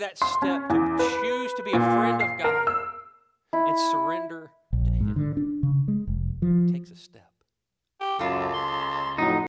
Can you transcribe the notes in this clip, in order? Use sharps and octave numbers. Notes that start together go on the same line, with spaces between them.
C6
C#4
E2
B4
A#2
C7
A#4
E6
E4
A#1
G#2
D3
D4
C#3
G#3
F1
F3
G4
C#2 F#2 F4 A4
C6
F2 A2 F#3 D#4